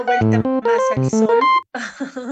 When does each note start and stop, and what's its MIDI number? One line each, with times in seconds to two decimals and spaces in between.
0.08 0.20 78
0.21 0.41 45
0.45 0.59 60
0.65 0.77 70
0.78 0.93 72
0.97 1.08 48
1.13 1.25 57
1.29 1.40 70
1.41 1.58 84